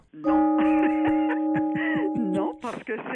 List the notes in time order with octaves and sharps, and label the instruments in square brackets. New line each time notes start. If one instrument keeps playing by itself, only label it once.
[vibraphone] D#4 C#5 D5 G#5